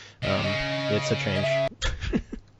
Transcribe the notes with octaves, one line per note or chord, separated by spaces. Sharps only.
C#3 D#5
C3
C#3 D#5
D#5
E5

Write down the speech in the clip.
Um, it's a change.